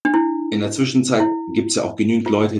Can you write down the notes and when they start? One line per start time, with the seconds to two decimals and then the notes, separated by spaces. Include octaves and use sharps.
0.05 D4
0.14 E4
1.20 E4
2.26 F4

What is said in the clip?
in der Zwischenzeit gibt es ja auch genügend Leute,